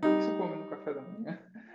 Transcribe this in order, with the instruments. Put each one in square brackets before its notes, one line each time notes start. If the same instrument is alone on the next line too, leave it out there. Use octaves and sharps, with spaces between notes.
[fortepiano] G3 D#4